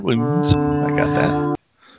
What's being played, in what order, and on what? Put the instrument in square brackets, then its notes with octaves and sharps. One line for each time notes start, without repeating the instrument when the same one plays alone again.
[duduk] D3 [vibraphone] D4
[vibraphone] D4
C4
D4
C4
D4
F4